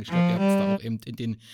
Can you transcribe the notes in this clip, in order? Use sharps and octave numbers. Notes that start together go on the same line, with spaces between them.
F3
G3